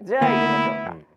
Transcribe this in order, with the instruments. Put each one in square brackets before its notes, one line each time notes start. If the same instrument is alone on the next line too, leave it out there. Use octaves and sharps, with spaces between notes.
[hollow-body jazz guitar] D2 A#3 B3 [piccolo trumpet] E4